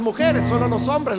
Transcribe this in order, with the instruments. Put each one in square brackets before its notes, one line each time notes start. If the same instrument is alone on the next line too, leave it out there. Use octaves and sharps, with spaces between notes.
[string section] E2 A#2 [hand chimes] B3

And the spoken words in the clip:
mujeres, solo los hombres